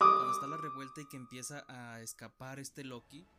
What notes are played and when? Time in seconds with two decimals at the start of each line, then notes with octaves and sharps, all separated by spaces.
0.01 D6 D#6